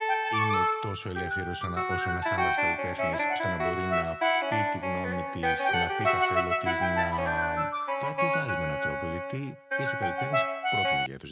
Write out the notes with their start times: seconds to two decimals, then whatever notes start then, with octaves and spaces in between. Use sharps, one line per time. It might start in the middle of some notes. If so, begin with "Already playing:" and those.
Already playing: A4
0.08 G5
0.24 A5
0.33 D6
0.39 C#6
0.49 D6
0.54 E6
1.15 G4 G6
1.30 F#6
1.61 D6
1.76 F#4 E6
1.91 F#6
2.01 G6
2.07 F#6
2.22 A5
2.25 E4
2.37 F#4 G5
2.57 D4
2.78 C#4
2.98 C#4 E5
3.13 E4
3.19 D4
3.29 F#5
3.39 E4
3.59 F#4 E5
3.90 E5
4.21 E4 F#5
4.42 C#4
4.51 D4
4.83 C#4
5.05 B3
5.13 C#4
5.43 B3 G5
5.59 C#4
5.64 G5
5.70 G4
5.73 A4 F#5
5.90 G4
6.00 G4
6.05 F#4 E5
6.20 F#5
6.35 E5
6.50 E5
6.65 E4 F#5
6.80 G5
6.96 A5
7.12 B5
7.18 C#4
7.27 D4 G6
7.37 G6
7.42 F#6
7.57 E6
7.72 D6
7.88 C#4 B5
8.03 B5
8.18 C#4 C#6
8.33 F#6
8.49 C#4 F#6
9.71 C#4 G6
9.86 F#6
10.02 G5
10.17 F#5
10.32 E5
10.63 F#5
10.84 C#4